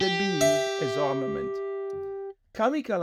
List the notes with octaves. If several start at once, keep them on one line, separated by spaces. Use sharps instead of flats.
G4
E5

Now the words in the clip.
have been used as ornament. Chemical